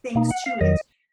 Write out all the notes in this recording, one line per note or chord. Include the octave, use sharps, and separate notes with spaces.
B2 A#3 D#4
F#5
F5
F2 D#3 F#3 D#5